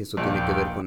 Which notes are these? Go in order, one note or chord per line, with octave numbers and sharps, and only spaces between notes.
A#1 D#2 G5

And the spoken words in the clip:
esto tiene que ver con